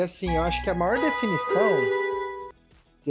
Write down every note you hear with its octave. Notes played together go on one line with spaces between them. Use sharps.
B1 G#5 B6
B4 D#6
G4 G#4 B4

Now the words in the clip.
assim, eu acho que a maior definição que